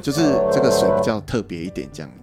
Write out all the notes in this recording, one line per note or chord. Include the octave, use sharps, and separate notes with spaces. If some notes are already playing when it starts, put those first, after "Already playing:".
G2 D3 F#3 A3 D5
D5
C#5
C5
C5
C5
B4